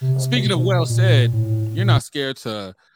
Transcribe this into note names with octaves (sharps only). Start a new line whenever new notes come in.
C3
B2
A#2
A2
A#2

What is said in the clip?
Speaking of well said, you're not scared to